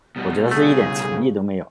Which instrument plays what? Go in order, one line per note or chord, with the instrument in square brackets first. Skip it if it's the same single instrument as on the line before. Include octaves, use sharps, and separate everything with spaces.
[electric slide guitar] B2 G3 F#4
[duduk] C#3 [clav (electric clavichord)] A3 [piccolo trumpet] G#4